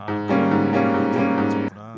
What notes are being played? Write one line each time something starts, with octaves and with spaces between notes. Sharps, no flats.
G#2
G3 A#3 C#4
G#2
G3 A#3 C#4
G#2
G3 A#3 C#4
G#2